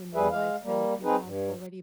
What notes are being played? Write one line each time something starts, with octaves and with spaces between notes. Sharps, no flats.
E2 G3 G#4 B4 E5
G#3 F5
G3 A#3
C4 D#4 G#4 B4
G2